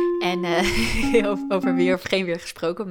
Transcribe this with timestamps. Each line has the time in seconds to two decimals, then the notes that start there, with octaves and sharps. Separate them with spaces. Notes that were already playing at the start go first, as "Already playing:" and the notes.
Already playing: F4
1.03 C#4
1.63 C4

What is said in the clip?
En uh, over weer of geen weer gesproken.